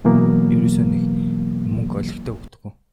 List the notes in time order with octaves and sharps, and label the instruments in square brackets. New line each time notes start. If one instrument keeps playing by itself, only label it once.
[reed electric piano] B2 E3 F#3 A#3 B3